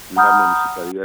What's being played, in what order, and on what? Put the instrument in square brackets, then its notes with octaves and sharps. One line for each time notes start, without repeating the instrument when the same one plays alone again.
[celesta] F#5 A#5 B5 D#6 F6 G6